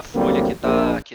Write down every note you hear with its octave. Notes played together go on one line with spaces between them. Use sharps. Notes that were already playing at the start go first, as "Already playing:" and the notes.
A1 D2 F#3 G3 A#3 C4
A#1